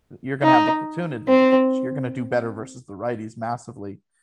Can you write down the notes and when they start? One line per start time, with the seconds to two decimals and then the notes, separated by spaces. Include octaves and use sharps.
0.42 D#4
1.28 C4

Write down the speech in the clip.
You're going to have the platoon advantage. You're going to do better versus the righties massively,